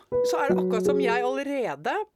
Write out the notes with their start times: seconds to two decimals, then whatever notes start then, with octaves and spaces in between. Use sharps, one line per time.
0.12 B4
0.49 F#3
0.86 G#4